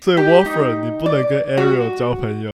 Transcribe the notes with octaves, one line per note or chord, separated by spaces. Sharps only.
G4
D#4
D5
F#4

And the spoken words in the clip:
所以 Warford 你不能跟 Ariel 交朋友。